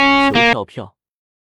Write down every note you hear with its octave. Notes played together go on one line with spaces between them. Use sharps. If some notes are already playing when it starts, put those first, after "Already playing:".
Already playing: C#4
A#3